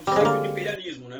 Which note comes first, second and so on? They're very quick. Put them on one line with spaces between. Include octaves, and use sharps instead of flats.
G3 C4 G#3 D3 A#3